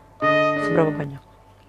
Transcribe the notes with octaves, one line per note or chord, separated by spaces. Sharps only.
D3 D#5
D4
G#3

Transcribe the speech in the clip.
Seberapa banyak?